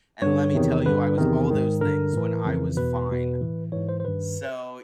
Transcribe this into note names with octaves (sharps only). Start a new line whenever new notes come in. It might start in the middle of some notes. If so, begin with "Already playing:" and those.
G2 D3 C#5
E2 C3 D#3
G2 D3 B4
E2 C3 D#3 A#4
G#2 D#3
G2 D3 A#4
A2 E3
F2 C#3 E3
E2 B2 B4
E2 B2
A2 E3
G#2 E3 C#5
C5
C5
G2 D#3 B4